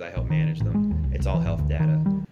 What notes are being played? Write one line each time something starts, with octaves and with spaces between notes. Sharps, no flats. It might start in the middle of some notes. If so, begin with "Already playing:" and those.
A#1
D#3
A1
G#3
D#2
C2
C2
E3
G1
D2
D#3
G3